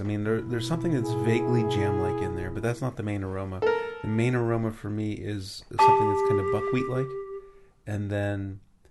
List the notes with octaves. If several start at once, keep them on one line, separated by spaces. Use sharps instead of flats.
B2 E4
G#4
A4 A#4
G4 A5 D6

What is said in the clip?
I mean, there, there's something that's vaguely jam like in there, but that's not the main aroma. The main aroma for me is something that's kind of buckwheat like. And then